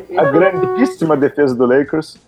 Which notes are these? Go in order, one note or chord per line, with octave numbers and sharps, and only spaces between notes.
C#5
G#4
C#5
F#4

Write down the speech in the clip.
a grandíssima defesa do Lakers.